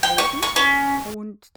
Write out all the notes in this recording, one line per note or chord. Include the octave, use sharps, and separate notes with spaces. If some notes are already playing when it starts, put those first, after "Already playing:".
G5
C#6
C#6
C#4